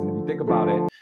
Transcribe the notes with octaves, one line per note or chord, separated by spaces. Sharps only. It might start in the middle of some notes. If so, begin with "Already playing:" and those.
Already playing: D3 F3 A3
D3 F3 A3